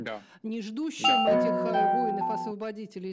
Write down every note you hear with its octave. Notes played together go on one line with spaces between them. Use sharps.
G5 E6 F7
F3 F#3 B3 D#5
G5
A5